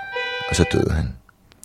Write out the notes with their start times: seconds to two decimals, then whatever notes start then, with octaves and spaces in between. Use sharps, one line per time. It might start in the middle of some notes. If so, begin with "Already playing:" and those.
Already playing: G5
0.14 B4